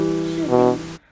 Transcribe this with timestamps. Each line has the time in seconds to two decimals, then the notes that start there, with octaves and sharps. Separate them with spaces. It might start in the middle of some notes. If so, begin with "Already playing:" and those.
Already playing: E3 G3
0.49 B2